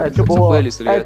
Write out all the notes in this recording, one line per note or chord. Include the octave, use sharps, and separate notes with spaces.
C4
A2
G3
G#2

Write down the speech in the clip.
É tipo, eles, tá é ligado?